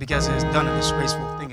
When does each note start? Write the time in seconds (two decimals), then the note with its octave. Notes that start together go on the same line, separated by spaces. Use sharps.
0.12 C2 D#3 E3 D#4 G#4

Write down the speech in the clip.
because he has done a disgraceful thing